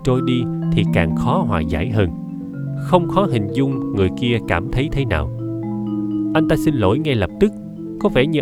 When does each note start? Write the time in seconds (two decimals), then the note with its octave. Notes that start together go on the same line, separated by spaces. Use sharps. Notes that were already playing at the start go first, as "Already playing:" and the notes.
Already playing: E3
0.16 E4
0.40 E3
0.63 E3
0.86 A#3
1.10 A#3
1.34 A#3
1.59 C#4
1.82 C#4
2.05 F#3
2.29 C#4
2.54 C#3
2.77 C#3
3.01 E4
3.25 A#4
3.49 A#4
3.72 C#4
3.96 G#3
4.21 A#4
4.44 E4
4.68 A#2
4.91 A#2
5.15 A#2
5.39 E4
5.63 G#3
5.87 D#4
6.11 D#4
6.34 D#4
6.58 D#4
6.82 D#4
7.06 D#4
7.29 G#3
7.53 G#3
7.76 E4
8.01 G#3